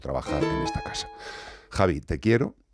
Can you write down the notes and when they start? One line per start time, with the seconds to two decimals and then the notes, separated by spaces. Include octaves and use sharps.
0.26 D#4 B4 C5 G5
0.40 D#3 E4 A4
0.66 G#5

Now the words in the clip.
trabaja en esta casa. Javi, te quiero,